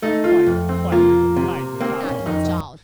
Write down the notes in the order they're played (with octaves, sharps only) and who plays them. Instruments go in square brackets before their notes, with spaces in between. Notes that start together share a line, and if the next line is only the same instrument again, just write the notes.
[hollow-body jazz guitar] A3 [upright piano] D#4
[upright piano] F4
[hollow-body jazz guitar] F2
[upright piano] C4
[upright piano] A#3 [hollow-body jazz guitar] F4
[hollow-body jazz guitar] C3
[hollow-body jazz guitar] A#3 [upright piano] C4
[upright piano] C#4
[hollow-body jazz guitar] F2 [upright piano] D#4